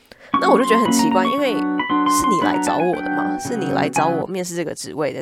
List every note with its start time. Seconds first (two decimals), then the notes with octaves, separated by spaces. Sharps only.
0.34 F#3 A#3 C#4 C#6
0.60 C6
0.86 F#3 A#3 C#4 B5
0.99 A#5
1.11 A#5
1.25 C#6
1.37 F#3 B3 D4
1.80 B5
1.89 F#3 B3 D4 C6
2.06 C6
2.24 C6
2.41 F#3 B3 D4 B5
2.54 A#5
2.67 A5
2.80 G#5
2.93 F#3 B3 D4 G5
3.45 C#3 F#3 B3
3.96 C#3 F#3 B3 G#5